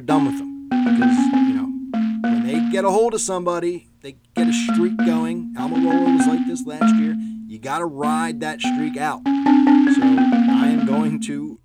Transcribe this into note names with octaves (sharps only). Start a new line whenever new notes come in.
C#4
B3
A#3
B3
C#4
C4
A3
A#3
A#3
A#3
A3
A#3
B3
C4
C#4
C4
B3
A3
A#3
B3
C#4
C4 D4
C4 D4
C#4
C4
B3
A#3
C4
A#3
A3
A3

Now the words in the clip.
done with them. Because, you know, when they get a hold of somebody, they get a streak going. Almirola was like this last year. You got to ride that streak out. So I am going to